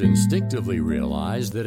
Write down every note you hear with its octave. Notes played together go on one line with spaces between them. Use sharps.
A2 G3 A#3